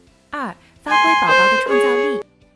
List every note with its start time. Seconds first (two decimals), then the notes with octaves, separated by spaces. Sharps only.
0.89 G#5 C6
1.27 C5
1.69 G#4 C#5